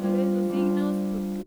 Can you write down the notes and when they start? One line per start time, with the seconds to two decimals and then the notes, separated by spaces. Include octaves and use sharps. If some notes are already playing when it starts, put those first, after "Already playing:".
Already playing: G3 D4 F4 C5
0.49 G3 D4 F4 C5